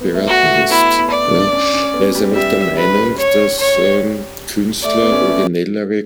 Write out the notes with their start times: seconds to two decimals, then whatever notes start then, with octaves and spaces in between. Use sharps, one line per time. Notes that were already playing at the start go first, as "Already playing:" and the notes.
Already playing: B3
0.14 A3
0.28 F#4
0.42 A3
0.70 B3 E4
0.98 B3
1.11 D5
1.25 D4
1.53 C#4
1.74 C#4
1.94 B3
2.15 G3
2.35 G3 E5
2.77 B4
3.18 C#5
3.59 C#5
4.84 A3 D5
5.02 B3
5.12 C#4
5.29 A3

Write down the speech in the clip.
beraten lässt. Ja, er ist einfach der Meinung, dass ähm, Künstler originellere,